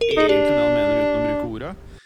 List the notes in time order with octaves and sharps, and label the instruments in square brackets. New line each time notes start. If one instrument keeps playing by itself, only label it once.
[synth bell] A#4
A4
[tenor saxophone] D#4 [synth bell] G#4
[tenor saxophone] D4 [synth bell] G4